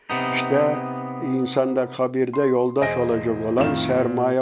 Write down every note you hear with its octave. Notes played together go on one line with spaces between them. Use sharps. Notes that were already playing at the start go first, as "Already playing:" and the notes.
C3 B3 D#4
C6
E1 C5 D#5 G#5 A#6 D7
F2 A2 D#3 F4 E7
A#2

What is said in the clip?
işte insanda kabirde yoldaş olacak olan, sermaye